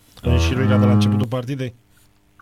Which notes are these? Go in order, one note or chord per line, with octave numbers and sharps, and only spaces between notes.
E2
G#2